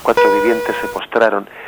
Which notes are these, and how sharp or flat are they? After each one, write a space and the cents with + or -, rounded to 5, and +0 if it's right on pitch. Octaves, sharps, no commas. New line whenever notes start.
B4 -35